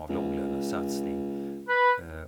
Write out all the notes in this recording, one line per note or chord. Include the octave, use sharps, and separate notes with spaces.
C#2
B4